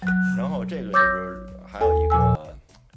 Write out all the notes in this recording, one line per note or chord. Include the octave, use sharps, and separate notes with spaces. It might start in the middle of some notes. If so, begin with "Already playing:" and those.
F#3 F#6
C#5 D6 E6 G6 A6 A#6
D#2 A4 G#5
A#2 F3 G#5 E6